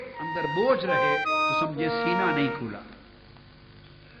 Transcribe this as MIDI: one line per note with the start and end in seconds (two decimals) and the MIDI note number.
0.16 0.75 82
0.88 1.16 72
0.88 1.22 79
1.26 1.71 63
1.26 1.62 87
1.78 2.53 58
1.78 2.61 70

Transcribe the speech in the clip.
اندر بوجھ رہے، تو سمجھے سینا نہیں کھلا۔